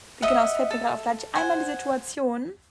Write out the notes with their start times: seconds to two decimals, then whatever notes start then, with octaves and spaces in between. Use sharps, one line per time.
0.22 D#5 E5 F#5
0.70 A4
1.35 C5 F#5 G#5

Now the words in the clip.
Genau, es fällt mir gerade auf, da hatte ich einmal die Situation,